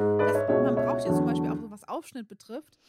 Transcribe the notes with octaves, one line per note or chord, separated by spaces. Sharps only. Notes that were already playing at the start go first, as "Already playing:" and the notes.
Already playing: G#2 G#3
B4 D5
C#5 E5
C#2 B2 G#3 C#5 E5
C#5 E5
E2 D3 F#3 A3